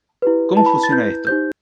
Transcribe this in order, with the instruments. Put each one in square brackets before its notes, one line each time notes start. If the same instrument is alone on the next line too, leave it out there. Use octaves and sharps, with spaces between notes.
[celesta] E4 G4 B4
E4 B4 A5
B5
A6
E4 B4 G6
D#4 G4 C5 G6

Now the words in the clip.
¿Cómo funciona esto?